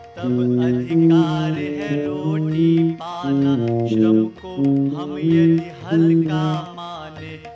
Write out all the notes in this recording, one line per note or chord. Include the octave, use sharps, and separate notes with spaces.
B2
E3
D#3
D3
D3
D#3
E3
C#3
A#2
A2
C#3
D3
E3
E3
D#3